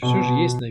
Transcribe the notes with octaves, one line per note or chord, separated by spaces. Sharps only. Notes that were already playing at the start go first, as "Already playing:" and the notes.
B2